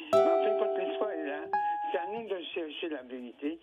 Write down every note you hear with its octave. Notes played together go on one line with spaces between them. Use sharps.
G4 E5 F#5
G#5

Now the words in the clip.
Mais en fin de compte, l'histoire est là. C'est à nous de chercher la vérité.